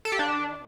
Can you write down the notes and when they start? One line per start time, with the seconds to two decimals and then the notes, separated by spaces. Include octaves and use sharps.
0.05 A4
0.12 G4
0.19 D4